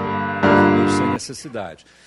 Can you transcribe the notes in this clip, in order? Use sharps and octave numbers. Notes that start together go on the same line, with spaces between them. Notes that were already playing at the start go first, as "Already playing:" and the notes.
Already playing: G2 D3 A#3
G2 D3 A#3 F4